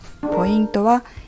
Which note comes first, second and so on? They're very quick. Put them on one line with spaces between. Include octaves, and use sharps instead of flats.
D4 G#4 A#4